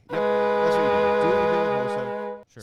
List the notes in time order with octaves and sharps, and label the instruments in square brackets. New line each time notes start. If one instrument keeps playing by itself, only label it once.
[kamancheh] G#3 B4